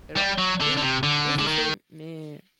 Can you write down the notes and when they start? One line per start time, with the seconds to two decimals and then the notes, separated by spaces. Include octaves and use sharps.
0.16 G3
0.38 F#3
0.60 D3
0.77 D3
0.82 C3
1.03 D3
1.39 D3
1.47 D#3